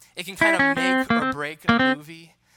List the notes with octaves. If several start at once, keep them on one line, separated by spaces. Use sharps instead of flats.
E4
C#4
C4
A#3
C4
A#3
C4